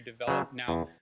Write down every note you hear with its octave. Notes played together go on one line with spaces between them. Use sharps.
C#3 F#3
E2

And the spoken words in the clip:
developed. Now,